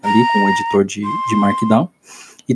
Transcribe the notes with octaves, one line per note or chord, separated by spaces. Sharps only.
A#5
C6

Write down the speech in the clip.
ali com o editor de, de Markdown. E